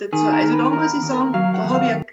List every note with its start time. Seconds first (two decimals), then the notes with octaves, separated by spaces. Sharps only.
0.13 D#3 G#4
0.33 A#4
0.43 D#3 A#4
0.53 B4
0.73 D#2 A#4
1.03 D#2
1.13 A#4
1.34 F#3 F5
1.54 F#5
1.64 D#2
1.74 F5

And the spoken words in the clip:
dazu. Also da muss ich sagen, da habe ich eine